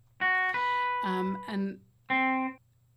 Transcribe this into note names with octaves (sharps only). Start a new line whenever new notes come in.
F#4
B4
C4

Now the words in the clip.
Um, en